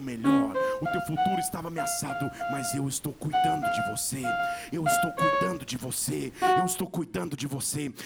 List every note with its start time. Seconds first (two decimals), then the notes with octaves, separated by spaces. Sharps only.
0.24 C#4
0.54 C5
0.85 F5
1.16 F#5
1.78 F5
2.09 F5
2.40 F5
3.33 F#5
3.63 F5
4.25 F5
4.86 F5
5.18 C#5
6.42 F#4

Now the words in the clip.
melhor, o teu futuro estava ameaçado, mas eu estou cuidando de você. Eu estou cuidando de você. Eu estou cuidando de você.